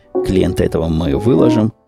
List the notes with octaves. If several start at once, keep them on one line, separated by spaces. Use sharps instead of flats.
F#4
G#4
F4
D#4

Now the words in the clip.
клиента этого мы выложим.